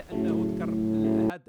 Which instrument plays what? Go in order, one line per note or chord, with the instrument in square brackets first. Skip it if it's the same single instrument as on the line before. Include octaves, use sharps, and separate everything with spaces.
[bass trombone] A2 [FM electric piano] C#3 F#3 A3
[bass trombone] A2
[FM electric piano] C#3 F#3 A3